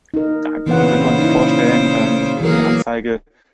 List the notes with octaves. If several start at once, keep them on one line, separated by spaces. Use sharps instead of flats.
D#4 A#4
A#2 C#3 E3 B3 C5 F#5
D#4 E4
E3 F#3 A#3 G#4 A#4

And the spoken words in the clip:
da könnte man sich vorstellen, ähm, die Anzeige